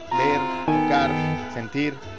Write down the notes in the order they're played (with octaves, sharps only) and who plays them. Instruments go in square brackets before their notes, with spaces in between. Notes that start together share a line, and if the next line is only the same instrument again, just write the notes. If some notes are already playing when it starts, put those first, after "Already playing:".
[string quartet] C4 F4 [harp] A#5
[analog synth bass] D#3 [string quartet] B3 A4 G5 [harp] G#5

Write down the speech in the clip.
ver, tocar, sentir,